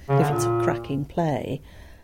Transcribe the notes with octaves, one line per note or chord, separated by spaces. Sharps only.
C#3
D3
A#2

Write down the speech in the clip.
if it's a cracking play.